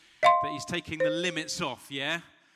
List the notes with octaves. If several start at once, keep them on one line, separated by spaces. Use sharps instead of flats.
D#5 F5 C6
C5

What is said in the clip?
that He's taking the limits off, yeah?